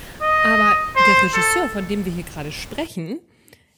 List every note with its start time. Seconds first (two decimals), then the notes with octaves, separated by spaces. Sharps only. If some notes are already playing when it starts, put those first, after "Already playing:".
0.22 D#5
0.96 C5
1.34 A4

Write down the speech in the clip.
Aber der Regisseur, von dem wir hier gerade sprechen,